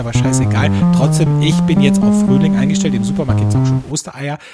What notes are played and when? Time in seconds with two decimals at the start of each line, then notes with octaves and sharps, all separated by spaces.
0.15 B2
0.24 C3
0.43 G#2
0.62 G2
0.82 F3
1.01 D#3
1.26 D3
1.52 F3
1.76 G3
2.03 G#3
2.28 G3
3.29 G#2
3.55 C3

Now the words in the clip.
aber scheißegal. Trotzdem, ich bin jetzt auf Frühling eingestellt. Im Supermarkt gibt's auch schon Ostereier.